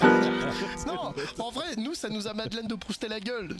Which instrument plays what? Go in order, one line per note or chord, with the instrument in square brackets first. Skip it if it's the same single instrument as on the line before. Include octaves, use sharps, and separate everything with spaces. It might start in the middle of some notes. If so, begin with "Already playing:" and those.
[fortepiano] F3 G3 B3 A#4 F#6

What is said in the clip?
Non, en vrai, nous, ça nous a Madeleine de Prouster la gueule.